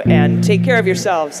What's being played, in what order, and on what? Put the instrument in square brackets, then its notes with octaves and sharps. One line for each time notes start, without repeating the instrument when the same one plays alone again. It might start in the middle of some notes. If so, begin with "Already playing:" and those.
[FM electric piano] A#2 F3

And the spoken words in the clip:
And take care of yourselves.